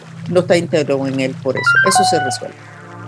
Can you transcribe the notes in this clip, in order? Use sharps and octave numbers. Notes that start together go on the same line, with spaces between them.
B5
F6
G6
C6
F#5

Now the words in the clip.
no está íntegro en él por eso. Eso se resuelve.